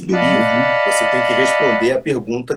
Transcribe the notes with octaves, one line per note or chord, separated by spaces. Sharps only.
D5 D#5 F5 F#5 A5 B5